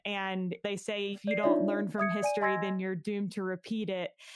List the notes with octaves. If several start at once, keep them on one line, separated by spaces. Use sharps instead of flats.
D5 C7
D4 D#4 F4 C#5 D5 E5
E5 D#6 G#6 C#7
D5 G#5 D#7
D#5 G#5 C6 E6 G#6 A#6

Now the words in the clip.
And they say if you don't learn from history, then you're doomed to repeat it.